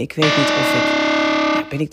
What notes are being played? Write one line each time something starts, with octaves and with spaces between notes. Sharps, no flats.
D#4 D5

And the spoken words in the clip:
Ik weet niet of ik nou, ben ik